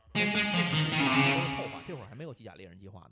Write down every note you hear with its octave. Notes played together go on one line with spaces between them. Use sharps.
G#3
G#3
F3
D#3
D#3
C#3
C3
C#3